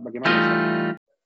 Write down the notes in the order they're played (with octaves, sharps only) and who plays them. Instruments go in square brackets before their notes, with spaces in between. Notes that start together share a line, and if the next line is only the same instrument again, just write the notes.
[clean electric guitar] E3 G3 A3 D#4 F4 D#5